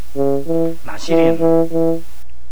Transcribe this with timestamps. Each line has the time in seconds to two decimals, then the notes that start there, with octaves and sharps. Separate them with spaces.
0.16 C#3
0.47 E3
1.09 E3
1.40 E3
1.72 E3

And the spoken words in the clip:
나시린.